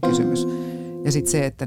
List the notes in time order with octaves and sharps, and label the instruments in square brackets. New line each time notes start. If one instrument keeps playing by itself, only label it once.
[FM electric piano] E3 B3 C4 F4 C5